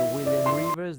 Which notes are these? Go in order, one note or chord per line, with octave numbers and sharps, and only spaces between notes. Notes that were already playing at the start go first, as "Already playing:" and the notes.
Already playing: E5
D5
C6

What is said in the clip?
William Rivers